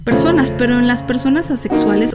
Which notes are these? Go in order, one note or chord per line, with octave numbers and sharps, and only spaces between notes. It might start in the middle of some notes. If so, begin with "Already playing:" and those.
F2 C#3 F3 A3 C#4
D#3 A#3 D#4 F#4